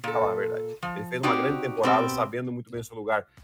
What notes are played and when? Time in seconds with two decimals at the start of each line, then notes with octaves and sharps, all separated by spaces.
0.04 A#2 A4
0.82 F3
1.23 C4 D#4 F#4 G4 C5 D5
1.83 B2 C4 G4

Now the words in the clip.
que falar a verdade, ele fez uma grande temporada, sabendo muito bem o seu lugar,